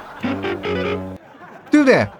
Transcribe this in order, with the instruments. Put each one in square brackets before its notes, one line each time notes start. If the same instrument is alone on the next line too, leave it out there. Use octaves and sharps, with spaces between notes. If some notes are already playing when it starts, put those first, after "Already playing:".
[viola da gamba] G2 [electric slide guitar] B3 C#4
[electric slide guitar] F4 G4
[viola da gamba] F#2 [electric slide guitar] G#4 A#4
[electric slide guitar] B4
G#4 A#4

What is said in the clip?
对不对？